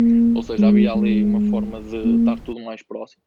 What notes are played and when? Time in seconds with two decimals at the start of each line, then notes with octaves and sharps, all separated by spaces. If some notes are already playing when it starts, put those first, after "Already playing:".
Already playing: A#3
0.58 G#3
0.95 G#3
2.04 A#3